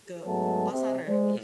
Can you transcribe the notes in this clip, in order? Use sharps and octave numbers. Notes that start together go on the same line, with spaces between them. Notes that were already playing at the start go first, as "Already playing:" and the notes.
G#2 F#3 G#3 A3 B3 A5
C3
G#3 C5 D5